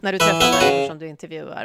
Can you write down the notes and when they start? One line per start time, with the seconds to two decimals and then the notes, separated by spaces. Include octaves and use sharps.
0.20 E3 B4 E5
0.41 B3 E4 B4 E5
0.53 C#5
0.60 C#3 F#4 B4